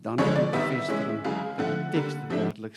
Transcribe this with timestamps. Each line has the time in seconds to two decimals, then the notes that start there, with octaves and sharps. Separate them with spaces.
0.18 F2 D3 F3 G#3 C#5
0.36 D5
0.53 C3 D#3 G3 B3 E5
0.88 C3 E3 G#3 C#4
1.24 F#2 C#3 E3 G#3 F5
1.59 D3 F3 A3 F#5
1.94 D3 G3 A#3
2.30 C3 F3 A3 D4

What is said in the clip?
dan het jy bevestiging dat die teks dit werklik